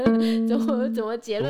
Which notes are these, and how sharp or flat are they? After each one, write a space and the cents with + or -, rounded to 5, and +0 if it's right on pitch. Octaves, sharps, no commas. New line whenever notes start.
A3 +45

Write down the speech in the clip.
怎么怎么结论？